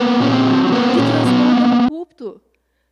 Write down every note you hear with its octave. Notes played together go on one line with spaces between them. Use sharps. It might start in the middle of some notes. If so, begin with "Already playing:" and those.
Already playing: A#3 B3
A#2 C#4
C4
F#3
C4
A#3 B3
C4
A#2 C#4
F#3 B3
A#3